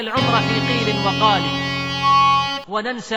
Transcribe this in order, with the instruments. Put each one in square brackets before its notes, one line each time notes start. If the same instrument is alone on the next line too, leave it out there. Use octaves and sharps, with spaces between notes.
[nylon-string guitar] F2 C3 [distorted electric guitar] C#4
[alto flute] C#6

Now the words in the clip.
العمر في قيل وقال. وننسى